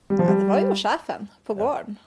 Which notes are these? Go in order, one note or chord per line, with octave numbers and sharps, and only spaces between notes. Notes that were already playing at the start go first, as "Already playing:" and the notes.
G3
F3
G3